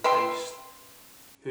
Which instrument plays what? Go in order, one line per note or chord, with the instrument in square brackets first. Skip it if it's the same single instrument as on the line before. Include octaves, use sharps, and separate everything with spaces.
[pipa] B4 E5 G5 C6